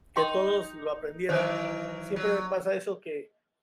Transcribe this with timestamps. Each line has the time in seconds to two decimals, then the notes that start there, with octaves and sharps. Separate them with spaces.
0.16 D#4 G5 C6
1.29 D#3 E3 F#3 C5
2.16 F#3